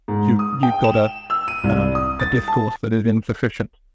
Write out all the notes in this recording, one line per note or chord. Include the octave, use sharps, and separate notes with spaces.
G#2
D#6
G5
E7
E6
D#7
C2
D#6
A6
A5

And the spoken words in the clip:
you you've got a a, a discourse that is insufficient,